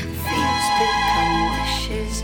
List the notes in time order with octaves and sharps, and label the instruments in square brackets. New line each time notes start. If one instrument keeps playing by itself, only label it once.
[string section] G#5 B5 C6